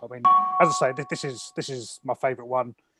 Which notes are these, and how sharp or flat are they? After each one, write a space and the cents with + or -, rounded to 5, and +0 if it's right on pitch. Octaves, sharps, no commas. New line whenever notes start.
F#5 +0 C#6 +5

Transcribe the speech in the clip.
I mean, as I say, this is this is my favorite one